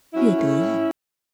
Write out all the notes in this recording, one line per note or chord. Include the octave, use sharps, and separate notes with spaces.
F#3 C#4 E4
A3
A2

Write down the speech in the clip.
越得意。